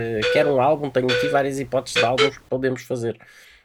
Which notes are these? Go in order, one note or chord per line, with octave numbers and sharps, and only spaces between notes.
B4
B4
B4
A4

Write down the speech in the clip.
quero um álbum. Tenho aqui várias hipóteses de álbuns que podemos fazer